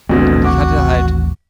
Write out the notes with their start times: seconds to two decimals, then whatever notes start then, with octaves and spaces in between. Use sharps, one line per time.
0.09 D#1 A1 D2 B2 D3 C4
0.44 F#4 D6